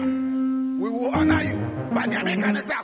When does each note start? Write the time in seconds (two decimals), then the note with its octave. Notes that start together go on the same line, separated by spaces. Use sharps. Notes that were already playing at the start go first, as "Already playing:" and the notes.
Already playing: C4
1.14 F2 D#4
1.31 F#2
1.45 G#2
1.61 A#2
1.76 C3
1.91 A#3
2.07 G#3
2.22 F#3
2.38 G#3